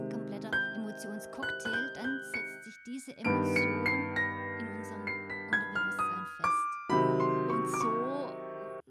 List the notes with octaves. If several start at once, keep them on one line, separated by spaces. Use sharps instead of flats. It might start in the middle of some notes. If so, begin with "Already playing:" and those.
Already playing: C3 D#3 G#3
G6
F#6
F#6
G6
G6
C#7
G2 D#3 G3 B3 D7
C#7
C7
A#6
C7
B6
G#6
F6
D#6
D6
C3 D#3 F#3 B5
C6
C#6
D6
C#6